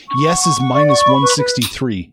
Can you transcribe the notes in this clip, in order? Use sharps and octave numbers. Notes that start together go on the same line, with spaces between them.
C#6
F#5
C#6
F#5
D5
C#6
B5
B4
B4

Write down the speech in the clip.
Yes is minus one sixty three.